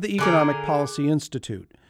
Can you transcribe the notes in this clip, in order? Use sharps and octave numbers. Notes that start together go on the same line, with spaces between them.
D3 G#4 A#4 D6 F#6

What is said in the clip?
the Economic Policy Institute.